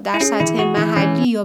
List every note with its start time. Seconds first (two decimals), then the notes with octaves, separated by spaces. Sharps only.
0.14 E4
0.21 C#4 G#4
0.40 E3 E4
0.58 F#4 G#4
0.77 E3 E4
0.96 E3 C#4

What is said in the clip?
در سطح محلی یا